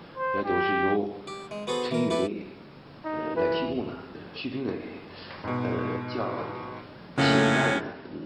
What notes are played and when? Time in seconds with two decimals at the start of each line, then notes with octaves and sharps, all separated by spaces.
0.17 C5
0.45 G4
1.27 G4
1.51 G#3
1.67 B3 F#4 G#4 A4 C5
1.91 E3 A#4
2.10 E4 G4 A4 B4
3.04 D#4
3.36 E3 B4
5.44 G#2 B2
7.18 F2 A2 C#3 F#3 A3 A#3 C#4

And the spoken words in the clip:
也都是由陈玉梅呃来提供的。徐平恩呃将新办的